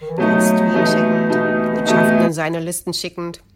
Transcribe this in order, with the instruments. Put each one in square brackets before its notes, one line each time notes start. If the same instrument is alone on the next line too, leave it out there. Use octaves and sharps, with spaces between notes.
[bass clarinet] D#3
E3
[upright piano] B2 A3 D#4 [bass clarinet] F#3
[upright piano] B2 A3 D#4 [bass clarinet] E3
[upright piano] B2 A3 D#4
[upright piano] B2 A3 D#4 [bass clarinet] E3